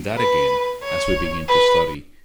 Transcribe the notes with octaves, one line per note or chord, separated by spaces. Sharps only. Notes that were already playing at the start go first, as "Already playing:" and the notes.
B4
C#5
B4